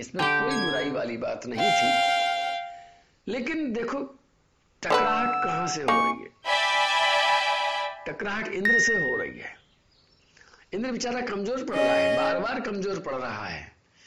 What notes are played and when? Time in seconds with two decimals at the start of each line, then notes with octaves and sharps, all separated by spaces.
0.19 D3 G4 G5
0.51 G#6
1.58 F5 G5
4.90 D3 C#4 B4 F#5 E6
5.88 A#3 D#4 G#5 C#6
6.46 D5 E5 G5 G#5 B5
8.65 A#6
11.72 C#4 G#4 D#5